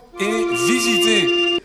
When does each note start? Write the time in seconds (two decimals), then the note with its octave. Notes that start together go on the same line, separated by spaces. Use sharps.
0.11 F4 D6
0.52 F7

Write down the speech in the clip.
et visitée